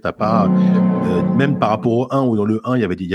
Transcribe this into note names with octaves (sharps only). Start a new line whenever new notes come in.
B2 D#3 F#3 A3 C4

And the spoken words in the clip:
T'as pas même par rapport au 1 où dans le 1 il y avait des il y